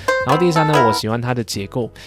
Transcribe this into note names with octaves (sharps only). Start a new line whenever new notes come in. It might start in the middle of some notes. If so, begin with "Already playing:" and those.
C5
B3 C4
A4
B3 E4 A#4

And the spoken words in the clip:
然后第三呢，我喜欢它的结构，